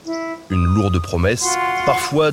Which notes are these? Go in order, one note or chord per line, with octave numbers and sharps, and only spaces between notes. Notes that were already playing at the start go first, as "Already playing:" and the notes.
E4
D#6
F4 F#4 F#5 C6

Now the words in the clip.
Une lourde promesse, parfois